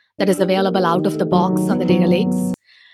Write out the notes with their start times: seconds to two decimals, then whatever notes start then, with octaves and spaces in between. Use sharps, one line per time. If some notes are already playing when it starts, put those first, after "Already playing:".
0.18 D4
0.38 G4
0.56 A#3
0.76 G4
0.94 D#3
1.13 A3
1.32 F#3
1.51 D#3
1.70 B3
1.89 F#3
2.08 F#3
2.26 B3